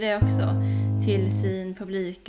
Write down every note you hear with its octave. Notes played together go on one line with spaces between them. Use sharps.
G#2 C4